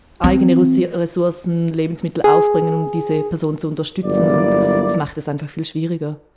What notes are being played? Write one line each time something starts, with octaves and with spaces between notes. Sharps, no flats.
E3 C4
G#4
G1 F#3 A#3 E4 D5